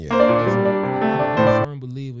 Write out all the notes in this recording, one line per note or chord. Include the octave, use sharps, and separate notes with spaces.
A#3 C5
D4 D5
A#2
G3
D4
C3
A3
D4
A2 C5
D5